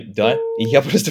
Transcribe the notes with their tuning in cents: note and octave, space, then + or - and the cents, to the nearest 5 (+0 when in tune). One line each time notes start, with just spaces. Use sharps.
A#4 -40